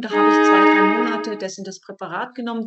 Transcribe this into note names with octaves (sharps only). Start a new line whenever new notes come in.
D#4 G#4